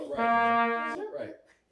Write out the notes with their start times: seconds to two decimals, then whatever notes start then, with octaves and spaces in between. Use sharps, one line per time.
0.18 A#3